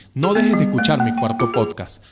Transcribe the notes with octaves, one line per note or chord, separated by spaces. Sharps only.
G#4
B3
G3
A3
A#3
G5
F4
G#4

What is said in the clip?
No dejes de escuchar mi cuarto podcast.